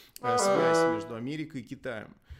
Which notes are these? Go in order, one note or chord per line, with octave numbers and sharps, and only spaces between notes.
B3
G3
E3